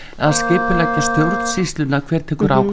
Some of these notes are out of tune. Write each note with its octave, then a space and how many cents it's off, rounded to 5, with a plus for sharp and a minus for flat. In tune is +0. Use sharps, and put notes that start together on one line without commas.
A#3 +0 C5 +0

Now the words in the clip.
að skipulegja stjórnsýsluna hver tekur mm -hmm.